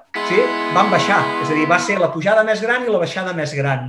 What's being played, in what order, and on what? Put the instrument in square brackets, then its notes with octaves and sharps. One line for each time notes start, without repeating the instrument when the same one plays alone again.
[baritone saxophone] G#3 [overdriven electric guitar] B3 [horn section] E4 [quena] C6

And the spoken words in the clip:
sí, van baixar. És a dir, va ser la pujada més gran i la baixada més gran.